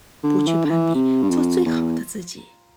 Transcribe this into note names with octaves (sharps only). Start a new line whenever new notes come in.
D3
E3
D3
E3
C3
G2
F2
E2